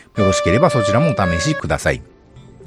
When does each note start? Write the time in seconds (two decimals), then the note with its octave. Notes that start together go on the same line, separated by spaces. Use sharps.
0.17 D5
0.68 D5
1.20 C#5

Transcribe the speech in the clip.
よろしければそちらもお試しください。